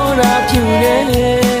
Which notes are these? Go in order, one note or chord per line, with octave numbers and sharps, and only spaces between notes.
G#4 G#5
D#4 D#5